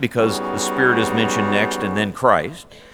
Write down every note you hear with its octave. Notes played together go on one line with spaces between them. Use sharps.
G3 B3 C#4 D#4 F#4 G#4